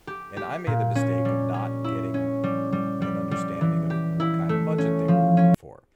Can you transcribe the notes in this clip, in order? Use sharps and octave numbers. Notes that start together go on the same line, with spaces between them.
G4
G4
A#2
C#4
G3
C#4
E4
C#4
G3
G3
G3
G3
E3
G4
E4
A3
C#4
F3
C#4